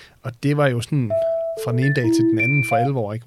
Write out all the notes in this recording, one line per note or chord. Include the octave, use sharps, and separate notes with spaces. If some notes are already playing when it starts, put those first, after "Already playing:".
E5
A4
A6
E4
D7
F5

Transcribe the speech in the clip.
Og det var jo sådan fra den ene dag til den anden for alvor, ikke?